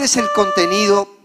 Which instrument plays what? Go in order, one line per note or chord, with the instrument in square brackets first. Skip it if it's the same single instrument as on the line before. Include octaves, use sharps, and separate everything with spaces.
[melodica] D5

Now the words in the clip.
es el contenido